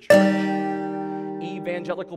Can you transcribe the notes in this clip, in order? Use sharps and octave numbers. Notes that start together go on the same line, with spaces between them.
D#3 G3 G4 D5